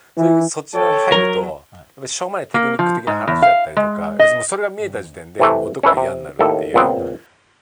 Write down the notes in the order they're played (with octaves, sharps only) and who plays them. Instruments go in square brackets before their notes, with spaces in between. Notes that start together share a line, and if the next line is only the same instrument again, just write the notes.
[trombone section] E3
[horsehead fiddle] A4 G5 [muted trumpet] C#5
[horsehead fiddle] F#3 [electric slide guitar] A#4
[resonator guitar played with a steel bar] A#3
F3
G#2
E2
F5
G#3
D#5
[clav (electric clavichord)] C3 E3 A3
C#4 A4 B4 E5
C3
D#2 A2 A4
C#2 A#2 B3 C4